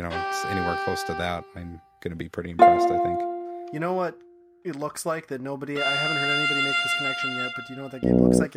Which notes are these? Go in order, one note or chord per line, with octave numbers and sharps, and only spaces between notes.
G4
F4 F5
F5
B1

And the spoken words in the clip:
know, it's anywhere close to that, I'm going to be pretty impressed. I think. You know what it looks like that nobody I haven't heard anybody make this connection yet, but do you know what that game looks like?